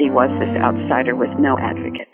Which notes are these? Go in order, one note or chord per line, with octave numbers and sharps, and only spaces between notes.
G2 D4
C4
G2
A#3
G2 A#3
E4
E3 D4
E3 D4
C4
E3
G2 C4
G2
E2
E2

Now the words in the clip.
he was this outsider with no advocate,